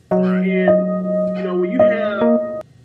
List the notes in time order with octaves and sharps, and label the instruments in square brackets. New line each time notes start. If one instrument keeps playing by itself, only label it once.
[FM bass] F#3 [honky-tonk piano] D#5
[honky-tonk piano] D#5
[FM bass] G3 [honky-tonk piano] D#5
[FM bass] G#3
A3
A#3